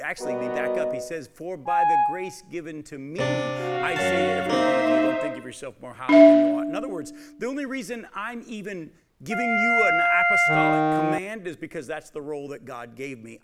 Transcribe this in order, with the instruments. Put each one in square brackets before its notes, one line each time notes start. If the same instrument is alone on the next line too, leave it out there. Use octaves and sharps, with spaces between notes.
[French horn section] G3 B3 F#4 A#4 B4 D#5
[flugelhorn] G#5
[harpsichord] C3 D4
[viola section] F#4 F5
[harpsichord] F#2 A5
[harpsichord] A#3 C4 [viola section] D#4 C5 E5
[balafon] D4 E5
[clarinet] F5
[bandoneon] D#3